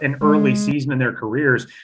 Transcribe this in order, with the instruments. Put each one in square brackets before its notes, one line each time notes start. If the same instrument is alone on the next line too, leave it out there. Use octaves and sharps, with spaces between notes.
[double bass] G#3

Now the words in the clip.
an early season in their careers.